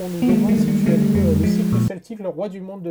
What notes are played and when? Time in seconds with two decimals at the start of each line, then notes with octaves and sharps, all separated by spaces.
0.22 B3
0.29 D#3 G#3 A#3
0.49 G3 A3
0.58 D#3
0.68 G3
0.86 D3 G3 A3
1.15 F2 G3
1.43 F3 G#3
1.72 A#2